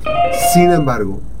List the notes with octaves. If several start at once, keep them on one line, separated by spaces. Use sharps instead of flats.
D#5
F5
C5
C#5
F5